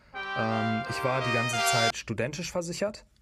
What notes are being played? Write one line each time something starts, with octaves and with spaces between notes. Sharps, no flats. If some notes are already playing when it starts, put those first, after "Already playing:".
G3 C4 G4 G5
F5
A#3 D#4 G4 C5
D#5
A#3 G4 F5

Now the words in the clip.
Ähm, ich war die ganze Zeit studentisch versichert.